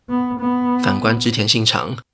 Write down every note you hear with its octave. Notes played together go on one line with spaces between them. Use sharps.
B3
B3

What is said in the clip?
反观织田信长，